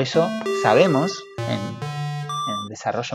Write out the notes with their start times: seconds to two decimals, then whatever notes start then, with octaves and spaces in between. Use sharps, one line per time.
0.14 A3
0.46 G4
1.38 A#2
1.82 D3
2.29 D6